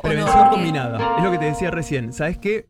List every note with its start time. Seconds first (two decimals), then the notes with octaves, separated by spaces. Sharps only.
0.26 A#2 C4 C5 C#5
0.99 A#3 F4 D5 A#5